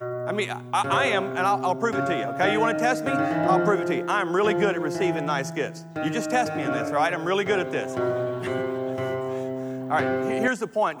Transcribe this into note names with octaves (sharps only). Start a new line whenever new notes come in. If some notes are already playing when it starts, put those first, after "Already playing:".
Already playing: B2
C#3
C3
C#3
D#3
C#3
D#3
E3
F3
F3
E3
D#3
D#3
D3
C#3
D3
C3
B2
C3
C3
C3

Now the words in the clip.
I mean, I, I am, and I'll, I'll, prove it to you, okay? You want to test me? I'll prove it to you. I'm really good at receiving nice gifts. You just test me in this, right? I'm really good at this. all right, here's the point.